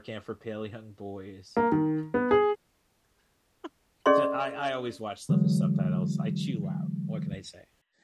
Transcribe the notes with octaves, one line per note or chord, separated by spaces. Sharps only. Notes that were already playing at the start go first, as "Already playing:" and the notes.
A#3
D#3
B3
G#4
C#4 G#4 A4 D5 D#5 C6
D3 E3 F#3 G#3